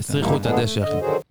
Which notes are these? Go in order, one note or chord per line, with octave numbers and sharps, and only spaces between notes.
F2 A#3 D#4 E4 G4
D3 F3 G#3 B3 D4 G#4
A3
D3 D#5
D3 D#3 F#3 F#4 G#4 C5